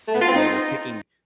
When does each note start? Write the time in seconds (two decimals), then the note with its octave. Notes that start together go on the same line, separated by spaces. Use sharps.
0.08 A3
0.15 B3
0.21 F4
0.28 C4
0.35 D#4